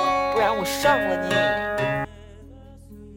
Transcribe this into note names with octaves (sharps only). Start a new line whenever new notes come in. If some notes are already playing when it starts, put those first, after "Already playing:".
Already playing: C#4 F#4
C#4
G#3
G#3
C#3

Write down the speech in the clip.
不然我上了你。